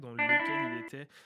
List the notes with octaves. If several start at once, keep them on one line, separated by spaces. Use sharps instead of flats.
D4
D4
E4